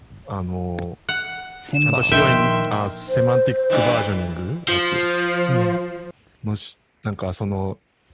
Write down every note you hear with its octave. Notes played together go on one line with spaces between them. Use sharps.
F#5
E7
A#2 D#3 F3 E5 G5 C6
C5
G2 E3
F3